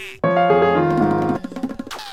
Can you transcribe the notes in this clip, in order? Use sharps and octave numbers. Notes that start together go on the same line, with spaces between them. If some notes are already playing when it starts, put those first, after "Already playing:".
F3 C#5
F5
F2 G#4
G#4
D#3 F4
G#2